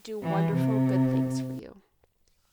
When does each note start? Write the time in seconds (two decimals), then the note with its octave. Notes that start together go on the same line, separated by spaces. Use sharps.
0.23 E3
0.54 C3